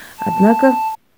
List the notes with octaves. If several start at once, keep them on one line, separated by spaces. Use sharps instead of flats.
A5